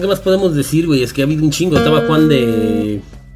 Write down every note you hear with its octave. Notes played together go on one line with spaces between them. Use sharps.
A#3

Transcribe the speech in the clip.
¿Qué más podemos decir, güey? Es que ha habido un chingo. Estaba Juan de.